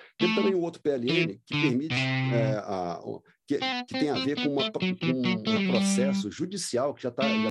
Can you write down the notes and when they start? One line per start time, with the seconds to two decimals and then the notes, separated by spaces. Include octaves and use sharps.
0.22 A3
1.10 E3
1.53 D3
1.91 B2
1.97 C3
3.62 C4
3.72 B3
3.94 C4
4.16 C4
4.37 B3
4.59 A3
4.82 F#3
5.03 E3
5.25 F#3
5.47 A3
5.56 G3
5.65 F#3
5.75 G3
7.22 A3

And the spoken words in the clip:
Teve também um outro PLN que permite, é, a, que, que tem a ver com, uma, com um processo judicial que já está já